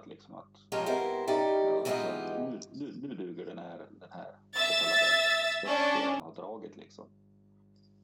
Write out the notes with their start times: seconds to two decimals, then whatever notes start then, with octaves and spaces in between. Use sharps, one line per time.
0.72 F3 G#3 C#4 F4 G4 A#5
0.86 B3 C4 E4 G4 A#4 C5
1.27 G3 C#4 D#4 E4 G4 D5
1.85 E3 G#3 B3 D#4 F4 G4
4.56 E5 E6 A6
5.66 C#4 D4